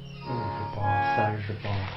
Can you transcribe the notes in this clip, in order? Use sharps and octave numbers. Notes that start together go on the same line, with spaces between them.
G#3 C#4 F4 A#5
A#3 C#4 F4 G#5